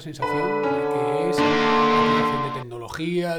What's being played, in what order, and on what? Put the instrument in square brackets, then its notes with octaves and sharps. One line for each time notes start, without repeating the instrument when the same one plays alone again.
[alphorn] D3 [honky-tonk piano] B4
[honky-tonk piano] C#4 [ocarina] C#5
[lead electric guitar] D#2 A#3 [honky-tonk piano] D4 [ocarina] C6